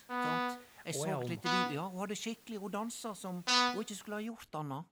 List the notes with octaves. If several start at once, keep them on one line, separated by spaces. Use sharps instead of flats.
B3
B3
B3